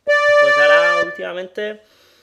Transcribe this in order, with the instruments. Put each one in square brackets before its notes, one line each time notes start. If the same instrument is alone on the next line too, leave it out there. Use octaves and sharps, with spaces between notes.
[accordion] D5